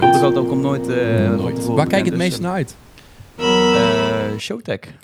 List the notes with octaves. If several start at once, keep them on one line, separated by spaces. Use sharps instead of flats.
F2 A#2 F4 G5
E2 F#3 A#4 B5 E6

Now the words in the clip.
komt toch altijd ook om nooit, eh, van Nooit. tevoren Waar kijk je het meest naar uit? Eh, Showtech.